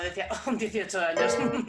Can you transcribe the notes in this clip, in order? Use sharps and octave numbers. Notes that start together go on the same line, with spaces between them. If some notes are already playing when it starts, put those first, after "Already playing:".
A#3 G#4 B4 D5 D#5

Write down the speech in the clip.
decía, "Oh, 18 años,